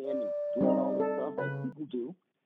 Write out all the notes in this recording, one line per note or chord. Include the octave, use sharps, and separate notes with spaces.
D5
G3 C4 D#4
A4
C#3 B4